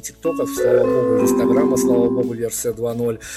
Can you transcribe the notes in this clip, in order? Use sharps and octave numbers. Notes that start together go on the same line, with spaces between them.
C#4
F#4 A4 B4 C5
C4 A4 B4
G3 B3 C4 F4 G4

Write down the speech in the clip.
ТикТоков, слава богу, Инстаграма, слава богу, версия 2.0